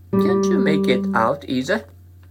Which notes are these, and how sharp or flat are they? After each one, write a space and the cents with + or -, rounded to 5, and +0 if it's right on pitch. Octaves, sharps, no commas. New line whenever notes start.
G3 -5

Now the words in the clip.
Can't you make it out easier?